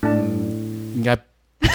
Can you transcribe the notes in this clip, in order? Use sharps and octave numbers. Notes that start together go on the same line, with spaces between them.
A2 D4 A5